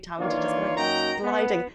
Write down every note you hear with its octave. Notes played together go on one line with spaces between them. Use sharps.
D#3 E3 A#3 D4 F4 C#5
F#2 A#3 D#4 F#4 G5 A#5
B3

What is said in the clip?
talented just be like gliding?